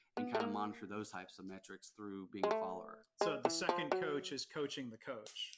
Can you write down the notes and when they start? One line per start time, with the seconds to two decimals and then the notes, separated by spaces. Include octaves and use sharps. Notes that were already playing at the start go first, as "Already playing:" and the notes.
0.17 B3
0.35 A3
0.40 A#3
2.43 G#3
2.51 A3
3.21 G#3
3.45 E3
3.69 F3
3.92 F#3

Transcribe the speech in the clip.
and kind of monitor those types of metrics through being a follower. So the second coach is coaching the coach.